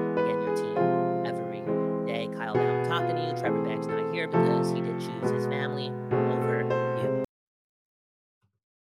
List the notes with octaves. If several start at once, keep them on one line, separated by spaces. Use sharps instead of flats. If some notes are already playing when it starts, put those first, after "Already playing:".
Already playing: E3 G#3 B3
B4
G#4
C3 F3 G#3 C4 F4
E3 G#3 C4
B2 B3 G#4
F4
E3 A3 C4 G#4
A4
C3 F3 A3 A4
B2 G#3 B3
B2 A3 C4 G#4
A4
C5
C3 G#3 C4